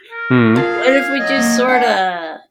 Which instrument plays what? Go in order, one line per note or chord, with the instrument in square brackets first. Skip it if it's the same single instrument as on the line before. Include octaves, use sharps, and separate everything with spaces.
[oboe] A#4
[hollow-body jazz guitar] F4 A#4 A5 [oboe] G#4 [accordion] F5
[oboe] G#5
[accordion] F#3 D#5
[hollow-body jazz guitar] A#3
[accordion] D4 [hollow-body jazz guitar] F#5